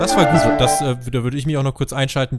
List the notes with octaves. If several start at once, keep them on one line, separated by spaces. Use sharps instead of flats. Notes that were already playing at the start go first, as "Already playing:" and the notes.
Already playing: A2 A4
D4 G5
F5
E5 G5
D3
G5